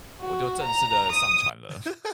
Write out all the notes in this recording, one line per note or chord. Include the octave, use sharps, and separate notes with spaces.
F#4
A#5
D#6